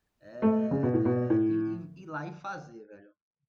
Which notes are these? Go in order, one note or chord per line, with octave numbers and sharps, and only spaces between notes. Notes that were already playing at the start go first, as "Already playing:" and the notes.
A3
C#3
B2
A2
B2
A2